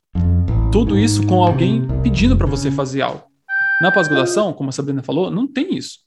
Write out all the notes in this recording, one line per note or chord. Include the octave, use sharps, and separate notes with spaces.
F2
A1
G#2
C3
C2
F1
C#3
G5
F4 D#5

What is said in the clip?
Tudo isso com alguém pedindo para você fazer algo. Na pós-graduação, como a Sabrina falou, não tem isso.